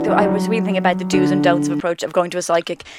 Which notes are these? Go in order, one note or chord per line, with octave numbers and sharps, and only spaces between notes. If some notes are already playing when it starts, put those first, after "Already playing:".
Already playing: E3 D4 E4 F#4
F#3
G3
F#3
D3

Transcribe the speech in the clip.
I was reading about the do's and don'ts of approach of going to a psychic,